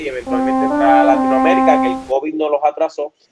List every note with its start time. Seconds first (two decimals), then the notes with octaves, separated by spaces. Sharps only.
0.27 C4
0.70 D4
1.14 C4